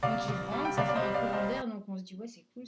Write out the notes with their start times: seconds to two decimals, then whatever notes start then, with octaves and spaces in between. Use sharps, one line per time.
0.03 C2 D5 F5
0.28 C2
0.52 G3
0.65 G5
0.77 C2 D5 F5
0.89 D5
0.95 C5 D#5
1.02 G3
1.14 D5 F5
1.27 G3
1.33 C5 D#5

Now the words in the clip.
Donc il rentre, ça fait un courant d'air, donc on se dit ouais c'est cool,